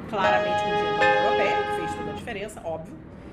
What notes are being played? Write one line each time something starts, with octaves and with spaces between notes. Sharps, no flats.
G#4 D#5 G#5 G#6
C5 A6 D#7